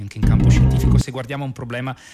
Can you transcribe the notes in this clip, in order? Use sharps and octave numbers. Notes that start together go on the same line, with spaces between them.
A#1 D#2
B1
C2
B1 F3